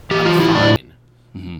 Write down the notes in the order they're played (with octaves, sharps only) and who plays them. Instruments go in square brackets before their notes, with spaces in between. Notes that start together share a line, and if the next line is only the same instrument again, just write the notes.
[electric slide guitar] E3 G4
F4
A2 E4
D4